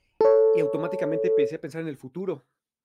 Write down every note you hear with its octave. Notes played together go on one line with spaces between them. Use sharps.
A4 C#5